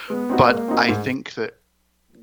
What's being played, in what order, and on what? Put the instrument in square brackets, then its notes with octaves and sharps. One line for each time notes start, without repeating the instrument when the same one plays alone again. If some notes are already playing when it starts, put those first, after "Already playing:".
[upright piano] G#3 [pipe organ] B3
[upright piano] C4 D#4 F#4
[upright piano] G#3 [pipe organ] A#3
[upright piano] C4 D#4 F#4
G#2